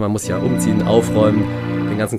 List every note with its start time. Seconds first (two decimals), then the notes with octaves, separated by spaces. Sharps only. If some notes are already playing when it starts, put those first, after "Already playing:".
0.21 F2 A#2 F3 D4 B4 B6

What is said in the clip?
man muss ja umziehen, aufräumen, den ganzen